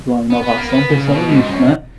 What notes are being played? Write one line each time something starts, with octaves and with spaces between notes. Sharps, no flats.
B3
B3
A#3
B3
C#3
B2
G#2
F#2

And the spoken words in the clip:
de uma inovação pensando nisso, né?